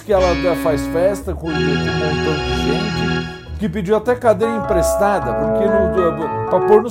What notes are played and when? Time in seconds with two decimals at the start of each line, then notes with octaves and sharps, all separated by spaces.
0.16 C#3 C#4
1.43 E2 F#4 G#5 F6 G#6
4.42 C#4
4.64 E5
5.06 G#5
5.22 A2
5.44 A2
5.68 E4
5.97 D#5
6.21 A4
6.47 F#4
6.62 G#5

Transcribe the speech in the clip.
que ela faz festa com, um montão de gente que pediu até cadeira emprestada porque para pôr no